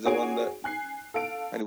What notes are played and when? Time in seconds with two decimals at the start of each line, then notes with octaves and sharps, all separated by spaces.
0.05 D#4 F#4 G#4 C#5 G#5 D7
0.64 G#5 F#6 C7
1.14 A4 F5 D7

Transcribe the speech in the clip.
zamanda hani